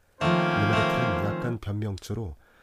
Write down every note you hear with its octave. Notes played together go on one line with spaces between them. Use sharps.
D#3 F3 A3 A#3 C4 C#4 C5
A3 A#4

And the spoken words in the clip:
르메르트는 약간 변명처로